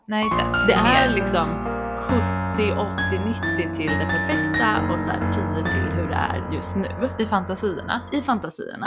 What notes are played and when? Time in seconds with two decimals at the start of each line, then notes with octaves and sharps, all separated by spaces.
0.23 C#6
0.31 A#1 C6
0.54 F6
0.76 A#1 D#6
0.98 G6
1.20 G3
1.65 A#3
2.09 F#2
2.54 F#2
2.98 F#2 G#6
3.43 E3 A6
3.88 F#2 A#6
4.09 A6
4.32 D#3 A6
4.54 A#6
4.77 F#1
5.21 F#1
5.65 F2 A6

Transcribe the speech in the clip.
nej just det. Det är mer. liksom 70, 80, 90 till det perfekta och så här 10 till hur det är just nu. i fantasierna. I fantasierna.